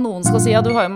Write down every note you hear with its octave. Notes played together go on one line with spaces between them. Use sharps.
A#1 G2 F4 F#5
C#7